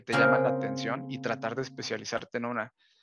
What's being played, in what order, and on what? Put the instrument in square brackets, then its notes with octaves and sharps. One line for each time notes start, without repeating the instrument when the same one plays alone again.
[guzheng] C#3 A#3 C4 G#4 A#4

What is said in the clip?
te llaman la atención y tratar de especializarte en una.